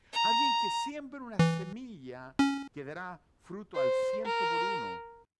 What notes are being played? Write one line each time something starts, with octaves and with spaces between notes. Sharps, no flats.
A#5
E3
C#4
C5
A#4